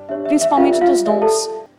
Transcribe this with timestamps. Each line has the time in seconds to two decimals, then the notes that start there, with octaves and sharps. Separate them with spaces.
0.09 D4 G4 C#5 E5
0.26 E5
0.41 E5
0.52 G5
0.57 F4 G4 A#4 D5 F5
0.73 E5
0.81 F4 F5
1.06 G4 A#4 D5 E5
1.22 A4 A5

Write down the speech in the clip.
principalmente dos dons.